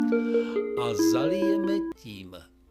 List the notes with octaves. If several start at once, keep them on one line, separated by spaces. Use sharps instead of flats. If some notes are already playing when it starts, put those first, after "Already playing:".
Already playing: A#3 D4
A#4
A#4
G#4
G#4
E4
C#5
E4
E4